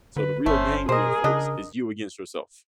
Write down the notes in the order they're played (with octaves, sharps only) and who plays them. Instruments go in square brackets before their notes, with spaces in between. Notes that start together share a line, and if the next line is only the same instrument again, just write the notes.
[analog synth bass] D3 [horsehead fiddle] B4
[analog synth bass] G1 [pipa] A3 [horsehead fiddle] C#4 C5
[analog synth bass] B2 [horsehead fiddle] G#4 A#4 [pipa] C5 D#5
[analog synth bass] C#3 [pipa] D4 D#5